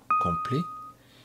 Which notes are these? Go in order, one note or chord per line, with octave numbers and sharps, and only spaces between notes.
D#6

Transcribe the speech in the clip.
complet.